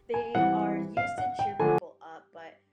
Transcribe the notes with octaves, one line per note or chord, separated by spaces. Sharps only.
G#5
E3 G3 C4 F#5
F5
F#5
G5
D3 F3 A3 D4 G#5